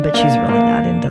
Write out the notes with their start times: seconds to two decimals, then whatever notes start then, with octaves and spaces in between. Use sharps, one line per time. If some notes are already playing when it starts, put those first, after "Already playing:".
Already playing: D4
0.14 A#3
0.49 A#3